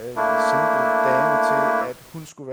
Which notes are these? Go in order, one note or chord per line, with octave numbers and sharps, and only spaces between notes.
A3 A#3 D4 E4